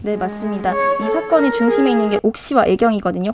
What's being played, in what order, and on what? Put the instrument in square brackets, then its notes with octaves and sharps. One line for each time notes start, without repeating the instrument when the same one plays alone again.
[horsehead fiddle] G#3
C#5
A4
A#4
G#4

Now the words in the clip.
네, 맞습니다. 이 사건의 중심에 있는 게 옥시와 애경이거든요.